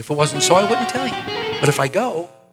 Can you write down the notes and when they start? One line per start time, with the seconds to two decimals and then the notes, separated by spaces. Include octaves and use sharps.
0.20 D#4
0.35 F#4
0.55 F4
0.69 F#4
0.81 G4
0.97 F#4
1.12 G4
1.28 G#4
1.35 A#4
1.43 A4
1.53 G#4
1.63 G#4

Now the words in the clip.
If it wasn't so, I wouldn't tell you. But if I go,